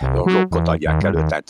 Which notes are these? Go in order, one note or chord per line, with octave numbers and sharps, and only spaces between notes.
C2
F#3
E2
D#2
G2
D#2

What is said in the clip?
rockot adják elő, tehát